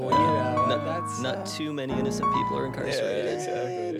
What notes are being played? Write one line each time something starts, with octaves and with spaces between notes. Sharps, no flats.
G#2 D#3 A#3 B5
C#6
A#1 A#2 F3 G#3
C#6
B5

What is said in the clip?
You know, not, that's not uh, too many innocent people are incarcerated.